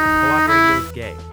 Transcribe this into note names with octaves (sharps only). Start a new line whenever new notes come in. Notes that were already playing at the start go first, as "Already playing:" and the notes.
Already playing: D#4
E4